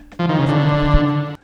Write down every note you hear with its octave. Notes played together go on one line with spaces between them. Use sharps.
F3
D#3
C#3
D3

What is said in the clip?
まあ、そんなことも、